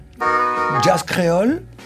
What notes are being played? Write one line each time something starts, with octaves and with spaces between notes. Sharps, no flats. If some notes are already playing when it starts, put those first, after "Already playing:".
B3 D#4 F#4 A#4
B4
A#4
G#4